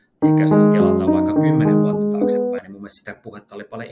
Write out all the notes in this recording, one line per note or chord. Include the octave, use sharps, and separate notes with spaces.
D#3
G#3
F#2
D#4
D#3
G#3
G#3
B3